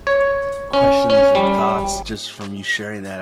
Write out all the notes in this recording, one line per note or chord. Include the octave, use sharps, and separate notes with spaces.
C#5
C#4
C#4
G3